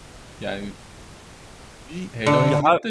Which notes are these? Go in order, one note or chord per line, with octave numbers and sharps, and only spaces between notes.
D3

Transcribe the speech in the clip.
Yani Halo Infinite'de her...